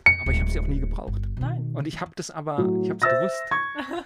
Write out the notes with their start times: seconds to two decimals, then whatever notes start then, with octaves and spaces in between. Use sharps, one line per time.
0.06 F2 C#7
0.26 D1 G#3
1.07 G1
1.37 B2 D#3
1.93 E3
2.57 A2 F#3
3.02 C5 E5 E6 A6 A#6
3.51 C#6 G#6